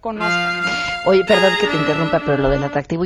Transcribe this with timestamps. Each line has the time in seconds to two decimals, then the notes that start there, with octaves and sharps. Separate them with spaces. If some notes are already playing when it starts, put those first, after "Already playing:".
0.16 F3 F5
0.61 F5
1.27 G#4 A#5
1.66 D4 E5
2.20 D4